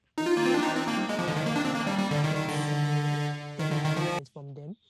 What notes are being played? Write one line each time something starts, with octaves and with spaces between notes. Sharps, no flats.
D#4
F4
A#3
C4
D4
D#4
C4
A#3
G#3
F3
D3
D#3
A#3
D4
C4
A#3
G3
G3
D3
D#3
D#3
D3
D#3
D3
D#3
F3